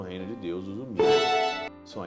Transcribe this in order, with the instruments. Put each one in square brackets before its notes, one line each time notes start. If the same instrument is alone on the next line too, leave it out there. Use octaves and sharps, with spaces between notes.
[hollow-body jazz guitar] A4 [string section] E5 F#5 A5